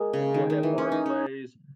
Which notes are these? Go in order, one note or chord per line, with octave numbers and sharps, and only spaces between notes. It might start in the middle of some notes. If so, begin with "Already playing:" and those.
Already playing: G#3 A#3
C#3
D#3
D#3
E3
C#4
D#4
C#4